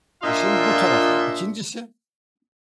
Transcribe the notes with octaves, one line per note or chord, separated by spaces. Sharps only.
A#2 D4 F4 D#5 E5 C6